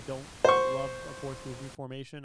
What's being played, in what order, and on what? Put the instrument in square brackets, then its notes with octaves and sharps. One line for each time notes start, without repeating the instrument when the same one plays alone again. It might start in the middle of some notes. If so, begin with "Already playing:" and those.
[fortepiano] C5 C#6